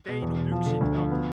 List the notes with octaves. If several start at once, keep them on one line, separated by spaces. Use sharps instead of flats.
B2
E2
B2
F3
D3
D2
F3
B3